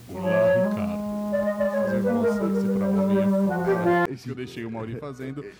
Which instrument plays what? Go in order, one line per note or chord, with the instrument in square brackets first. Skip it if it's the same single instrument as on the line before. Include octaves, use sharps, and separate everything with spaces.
[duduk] F#3
[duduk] F3 [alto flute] C#5
[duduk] F3
F#3
G#3
G#3
[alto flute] D5
D#5
D5
C#5
[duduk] G3 [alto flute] C5
[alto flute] B4
[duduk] A#3
[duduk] A3 [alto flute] A#4
[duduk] G#3
[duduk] G3 [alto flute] A4
[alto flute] A#4
B4
C5
A4
G4
[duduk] F3 [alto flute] F#4
[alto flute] G4
F4